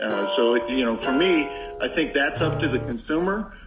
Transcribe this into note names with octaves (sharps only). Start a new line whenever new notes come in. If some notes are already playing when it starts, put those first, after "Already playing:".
F4 G4 A#4 D5 B5
G4 G#4 B4 C5 F5
D2 A#2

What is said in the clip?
Uh, so, it, you know, for me, I think that's up to the consumer.